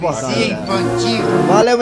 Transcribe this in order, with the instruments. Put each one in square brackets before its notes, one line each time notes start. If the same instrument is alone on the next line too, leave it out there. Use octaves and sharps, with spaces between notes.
[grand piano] A#2 [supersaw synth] A#3 F4 F#4
[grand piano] B2 D3 F#3